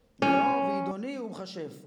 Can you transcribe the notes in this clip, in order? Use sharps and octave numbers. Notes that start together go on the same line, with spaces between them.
C#4